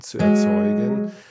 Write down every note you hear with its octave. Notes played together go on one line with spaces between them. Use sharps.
F#3 G#3